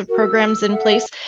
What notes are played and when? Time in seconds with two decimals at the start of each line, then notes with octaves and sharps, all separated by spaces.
0.08 F#4 A#4
0.21 E6
0.70 A4 E5 F#5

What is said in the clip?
of programs in place.